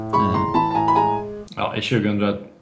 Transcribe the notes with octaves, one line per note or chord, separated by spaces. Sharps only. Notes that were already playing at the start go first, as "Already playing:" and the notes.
Already playing: A2
G#3 B5 C#6
A2 A#5 C6
E3 A5 B5
A5
A2 G#5 A#5
B5
G#3 G#5 A#5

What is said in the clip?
Eh, Ja, i 2000,